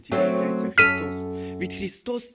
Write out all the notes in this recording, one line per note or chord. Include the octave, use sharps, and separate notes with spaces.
F#3 A3 C4
F#2 A4 F6 B6 D#7